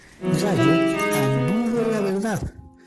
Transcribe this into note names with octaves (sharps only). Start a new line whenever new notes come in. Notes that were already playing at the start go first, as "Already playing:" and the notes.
E3 F#3 B3
C#3 E4 G4
G#3 D#4 G#4
B3
D#3 A3 B3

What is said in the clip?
Gallo anduvo en la verdad